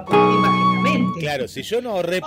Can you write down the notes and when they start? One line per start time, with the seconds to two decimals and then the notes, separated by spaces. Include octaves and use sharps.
0.11 B1 G#4 C#6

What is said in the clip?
a cumplir mágicamente. Claro, si yo no ahorré No.